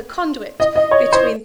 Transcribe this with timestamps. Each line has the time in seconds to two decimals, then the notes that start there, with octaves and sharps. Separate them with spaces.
0.60 D#5
0.76 D#5
0.91 C#5
1.13 C5